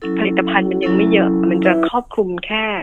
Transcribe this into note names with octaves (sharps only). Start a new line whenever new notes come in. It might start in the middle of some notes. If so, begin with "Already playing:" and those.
F#3 C#4 E4 A4
F#3 C#4 E4 A4
E4 B4 E5